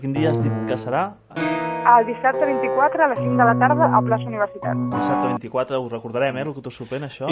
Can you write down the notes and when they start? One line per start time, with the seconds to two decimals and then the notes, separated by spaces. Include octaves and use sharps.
0.16 A#2
0.40 A2
1.36 E3 A#3 D#4
2.33 C3
3.16 B2 C#5
4.62 B2 C#6
4.91 G2 F#5 G#5 C#6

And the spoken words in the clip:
Quin dia has dit que serà? El dissabte 24 a les 5 de la tarda a plaça Universitat. Dissabte 24, ho recordarem, eh, locutor suplent, això?